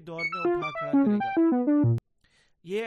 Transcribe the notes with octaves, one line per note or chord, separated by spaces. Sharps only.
C#7
E6
F4
D6
E5
C#4
G#3
G5
E4
B3
D4
A#2